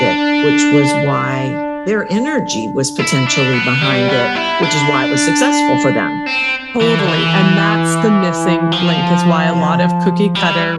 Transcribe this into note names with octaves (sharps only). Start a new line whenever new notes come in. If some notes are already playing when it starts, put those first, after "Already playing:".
Already playing: D4
E4
D4
B3
G3
B3
E4
D4
C4
E3
D3
E3
F3
G3